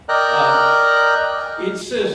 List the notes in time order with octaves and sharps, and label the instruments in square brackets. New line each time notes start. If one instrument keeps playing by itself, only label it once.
[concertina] A#4 D5 D#5 G5 A#5 F#6